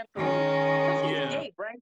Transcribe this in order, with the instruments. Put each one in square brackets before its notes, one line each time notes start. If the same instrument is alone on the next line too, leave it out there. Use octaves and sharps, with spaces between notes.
[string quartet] D#3 G#3 C#4